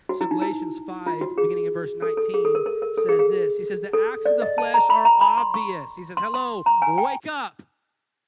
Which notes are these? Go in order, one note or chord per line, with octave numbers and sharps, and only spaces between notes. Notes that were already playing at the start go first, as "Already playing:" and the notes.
F#4
E4
D#4
E4
F4
F#4
G#4
A4
A4
G#4
A4
A#4
A#4
A#4
A4
G#4
G#4
A4
D5
D#5
A5
A#5
B5
A#5
B5
C6
C#6
C6
C6
A#5
G#5
G5